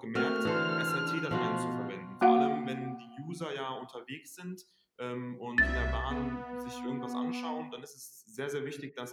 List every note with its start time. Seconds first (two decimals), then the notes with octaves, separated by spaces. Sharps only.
0.15 A3 A#3 C4 F#4 F6
0.45 D3 E3 D4 A4 C5
1.31 B2 F3 F4 F#4
2.21 A#3 F#4 F5 F#5
5.58 C2 E5 A6
6.09 B3